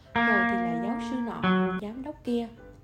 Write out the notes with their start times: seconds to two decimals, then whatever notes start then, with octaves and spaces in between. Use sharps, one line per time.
0.16 A#3
1.44 F#3